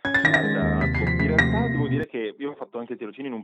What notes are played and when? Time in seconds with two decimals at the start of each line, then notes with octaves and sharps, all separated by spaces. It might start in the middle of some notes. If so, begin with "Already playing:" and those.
0.05 C#4 G#6
0.14 A6
0.24 D#3 A#6
0.34 A#6
0.44 G#3
0.62 D#2
0.81 C3 B6
0.95 C7
1.01 F3
1.07 B6
1.20 A3 B6
1.39 C3 A#6
1.58 A#3
1.78 B2